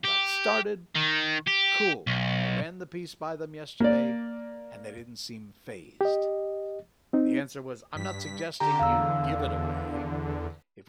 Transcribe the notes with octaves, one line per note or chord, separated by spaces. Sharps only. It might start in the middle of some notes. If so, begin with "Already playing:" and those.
G4
D#3
G4
B1
A#3 D5
G4 D#5
C4 D#4
G2 B6
D3 G4 A#5
E2 D3 F5 E6